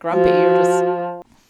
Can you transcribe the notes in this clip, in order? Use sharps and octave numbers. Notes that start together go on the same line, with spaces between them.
F3 F#4